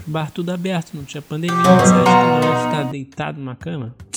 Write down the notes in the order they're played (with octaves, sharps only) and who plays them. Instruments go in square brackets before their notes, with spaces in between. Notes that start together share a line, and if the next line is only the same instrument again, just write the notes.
[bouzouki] G4
[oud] C3 F#3
B2
[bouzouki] F4 F#4 A#5
D#4